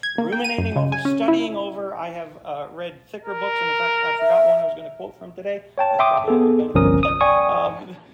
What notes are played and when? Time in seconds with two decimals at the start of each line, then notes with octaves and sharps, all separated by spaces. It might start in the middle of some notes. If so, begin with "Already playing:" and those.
0.03 G#6
0.18 A#3
0.32 G5
0.44 D#7
0.58 F#2
0.76 C#3
0.92 G#5
1.05 C#4
1.28 E4
3.25 A#4
4.20 E5
5.78 C#5 G5 A5
5.99 E5 G5 C6 D6 D#6
6.28 B3 G#4 A4
6.74 G1 C2 F3 C#4 A#4 D#6
7.03 D#6
7.21 D5 G5 G#5 C#6 D#6